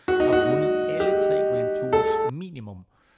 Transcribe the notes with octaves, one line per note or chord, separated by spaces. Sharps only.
F#4
D#4
F#4
G4
A4